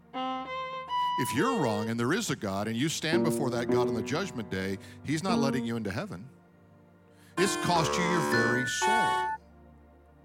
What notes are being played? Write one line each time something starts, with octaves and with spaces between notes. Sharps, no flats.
C4
C5
B5
A#4
A#2
B2
A#3
D#3 F4
D2
F#6 A6
F#4 A5